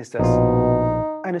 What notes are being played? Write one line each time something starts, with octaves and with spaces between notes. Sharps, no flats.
A#1 B2 D#4 F4